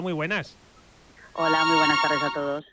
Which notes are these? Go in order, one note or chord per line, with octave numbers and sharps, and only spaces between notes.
A#5 C#6 F6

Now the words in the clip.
Muy buenas. Hola, muy buenas tardes a todos.